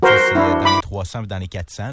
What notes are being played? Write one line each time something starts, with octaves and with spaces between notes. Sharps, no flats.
F#4 A#4 C5
D4 E4
B5 D6